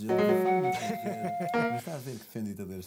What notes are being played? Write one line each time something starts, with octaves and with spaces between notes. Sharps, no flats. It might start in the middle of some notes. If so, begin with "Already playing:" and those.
F#3 D#5
G#3
F#3
F#5
F#5
F5
A#3